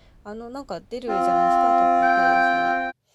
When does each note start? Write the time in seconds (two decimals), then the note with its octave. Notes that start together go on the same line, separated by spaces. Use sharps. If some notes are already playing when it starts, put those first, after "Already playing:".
1.08 C4 F4
2.03 G5